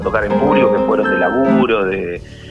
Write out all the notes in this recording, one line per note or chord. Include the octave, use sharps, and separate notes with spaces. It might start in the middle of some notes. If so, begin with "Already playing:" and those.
G#4
G3 G#3 B3 G#4 A#4 C5
D#5 A#5
C4
A#3 A4 E6 G6
E3 G3 A3 D#4 E4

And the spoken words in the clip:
tocar en público, que fueron de laburo, de,